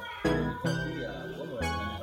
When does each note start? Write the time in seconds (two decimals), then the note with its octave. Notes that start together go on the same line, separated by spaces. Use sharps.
0.25 B1 D#3 G#3 B3 E4 G#6
0.64 C3 E3 F#6 G6
1.60 E2 G#5 C#6 F#6